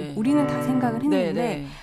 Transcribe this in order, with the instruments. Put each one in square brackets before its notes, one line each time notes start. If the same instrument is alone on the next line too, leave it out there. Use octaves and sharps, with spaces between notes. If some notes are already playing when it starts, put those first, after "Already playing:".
[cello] B2 D3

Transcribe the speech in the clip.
네. 우리는 다 생각을 했는데 네, 네.